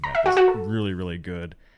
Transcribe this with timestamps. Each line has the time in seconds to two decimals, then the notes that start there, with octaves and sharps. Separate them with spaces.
0.04 A#5
0.15 E5
0.26 F#4
0.37 F#4
0.48 A4